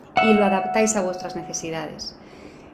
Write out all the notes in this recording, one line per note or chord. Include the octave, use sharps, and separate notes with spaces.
E5 F#5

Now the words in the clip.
y lo adaptáis a vuestras necesidades.